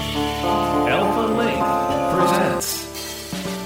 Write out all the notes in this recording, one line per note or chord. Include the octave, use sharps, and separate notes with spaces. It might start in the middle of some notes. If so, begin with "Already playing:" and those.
D3
F3 G#3
D3
F3 G#3
C#3
F3 G#3 C4
C#3
F3 G#3 C4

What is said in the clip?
Alpha Link presents